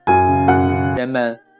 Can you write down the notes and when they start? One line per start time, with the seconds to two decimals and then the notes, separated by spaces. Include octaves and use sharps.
0.07 F#2 G#5
0.28 C#3
0.47 F#2 F#5
0.68 C#3